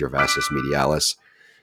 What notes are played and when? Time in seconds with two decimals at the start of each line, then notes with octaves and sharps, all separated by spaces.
0.18 D6 E6 F#6 B6 D7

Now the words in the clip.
your vastus medialis.